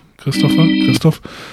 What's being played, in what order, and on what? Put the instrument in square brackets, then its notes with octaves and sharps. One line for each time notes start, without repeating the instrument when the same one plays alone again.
[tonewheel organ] G3 C4 D#4